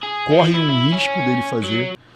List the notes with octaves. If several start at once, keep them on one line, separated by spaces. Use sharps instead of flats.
G#4
F3
E4
E4
C#4
F#3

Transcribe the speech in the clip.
corre um risco dele fazer